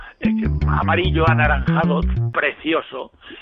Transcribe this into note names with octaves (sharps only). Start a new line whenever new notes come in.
A3
D2
D2
G2
D2
A#2
B1
E3
F3
B1
A#2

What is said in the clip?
eh, amarillo anaranjado precioso,